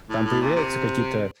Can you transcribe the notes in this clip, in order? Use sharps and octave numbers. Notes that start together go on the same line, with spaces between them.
A2
A2
A#2
C3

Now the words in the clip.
там появляются какие-то